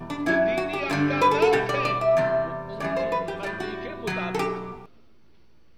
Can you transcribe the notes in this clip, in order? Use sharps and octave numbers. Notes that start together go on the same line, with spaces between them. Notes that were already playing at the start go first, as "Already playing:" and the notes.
Already playing: E2 B2 G3
D4
F#2 F#3 E4
F#4
G4
G2 D3 G3
B4
A4
A4
B2 G3 G4
D5
D5
E5
E2 C3 G3
F#2 E3 G3 D5
C5
B4
G4
A2 G3 G4
F#4
B2 F#3
A4
G4